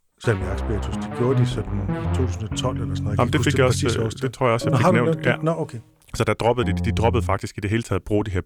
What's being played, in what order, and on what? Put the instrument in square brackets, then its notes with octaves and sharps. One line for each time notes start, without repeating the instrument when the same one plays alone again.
[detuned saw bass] F#3
C2
C2
G#2
D3
B2
F1
G#1
E3
F2
[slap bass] F#1 F#2 C#4
[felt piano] D#3 C#5
[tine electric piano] F2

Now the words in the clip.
salmiakspiritus. Det gjorde de sådan i 2012 eller sådan noget. Jamen, det fik jeg også, øh, det tror jeg også, jeg fik Nå, nævnt. Ja. Nå, okay. Så der droppede de, de droppede faktisk i det hele taget at bruge de her